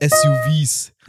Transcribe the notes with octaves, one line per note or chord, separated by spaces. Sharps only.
D#5